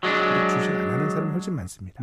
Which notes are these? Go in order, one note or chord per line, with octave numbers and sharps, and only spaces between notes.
F#3 G#3 D4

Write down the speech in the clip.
근데 주식 안 하는 사람이 훨씬 많습니다.